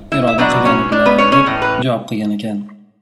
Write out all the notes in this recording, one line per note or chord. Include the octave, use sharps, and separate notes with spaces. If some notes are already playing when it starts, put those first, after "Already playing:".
E4 E5
E5
B2 F#3 B3 D4 D5
C#4 C#5
D4 D5
B3 B4
C#4 C#5
C#4 C#5
A2 E3
B4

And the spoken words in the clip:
iroda qilgan edilar deb javob qilgan ekan.